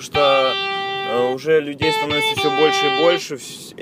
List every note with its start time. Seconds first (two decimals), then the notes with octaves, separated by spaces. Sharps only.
0.15 G4
1.83 A4
2.11 A4
2.38 G4